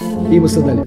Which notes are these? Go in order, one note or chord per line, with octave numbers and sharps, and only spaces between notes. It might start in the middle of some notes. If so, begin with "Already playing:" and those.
F3 A3
F#2 G#3
A3
F#2
F#2
A3
A#3 C#4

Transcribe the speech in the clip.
Idemo sad dalje.